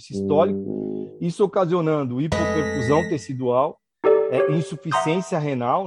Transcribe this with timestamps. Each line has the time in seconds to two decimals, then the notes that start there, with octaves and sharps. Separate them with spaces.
0.13 G2
0.65 G#1
2.32 F2 G#3 A3 A4 B4 D#5 A#6 B6
4.04 D#4 G4 A4 D5
4.38 G4 C#5
4.91 E5 F#5 A#5 C6 D#6 G6